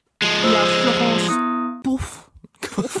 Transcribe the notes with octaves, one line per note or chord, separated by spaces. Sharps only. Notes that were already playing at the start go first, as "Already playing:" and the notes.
F3 G#3
F4 C5 E6
B3 E4 D#6